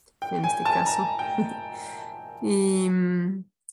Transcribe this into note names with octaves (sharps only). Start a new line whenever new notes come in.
G5
G#5
A5
A#5
G5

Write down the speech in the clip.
en este caso. y mm,